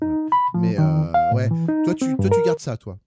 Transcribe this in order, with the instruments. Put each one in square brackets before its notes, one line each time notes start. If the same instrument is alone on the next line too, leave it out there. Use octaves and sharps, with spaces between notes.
[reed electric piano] D#4
B5
F3
D#3
F5
A2
E3
D#4
C4
G2
A#4